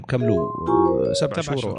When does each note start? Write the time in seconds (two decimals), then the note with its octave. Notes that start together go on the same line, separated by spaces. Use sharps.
0.20 G#4 E5
0.37 C6
0.66 E4 F4 G4 G#5 A#5 C#6
0.85 A#4 C5
1.05 C#5